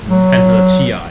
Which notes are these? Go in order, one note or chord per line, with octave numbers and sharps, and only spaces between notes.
F#3